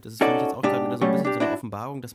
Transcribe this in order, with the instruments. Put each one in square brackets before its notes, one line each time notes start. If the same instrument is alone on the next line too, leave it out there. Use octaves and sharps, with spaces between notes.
[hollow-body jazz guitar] C#4 D#4 F#4 A4 D5
G#2 D4 G4
F#3 G3 A3 C#4
D4 G4
D4 E4 F#4